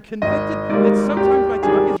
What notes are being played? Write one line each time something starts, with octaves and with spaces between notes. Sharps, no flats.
G#1 D#5
G#2 G3 A#3 D5
D#2 G4
D#3 G3 D4 G#4